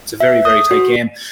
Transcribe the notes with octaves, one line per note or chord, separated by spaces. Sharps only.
E5
D#6
F#4